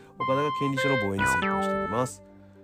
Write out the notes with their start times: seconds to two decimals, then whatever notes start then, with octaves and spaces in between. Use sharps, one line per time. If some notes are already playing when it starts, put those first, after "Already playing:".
0.21 C6
0.77 C5
1.19 C2 B4
1.42 G3 A4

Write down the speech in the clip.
岡田が権利書の防衛に成功しております。